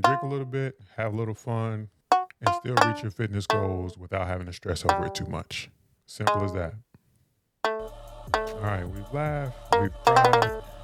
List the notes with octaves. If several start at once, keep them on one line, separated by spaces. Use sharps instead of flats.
F4
F#4
F4
C#4
D4
A3
G3
G#3
A3
A3
A#3
A#3
C4
B3
A#3
A3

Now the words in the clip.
drink a little bit, have a little fun, and still reach your fitness goals without having to stress over it too much. Simple as that. All right, we've laughed, we've cried,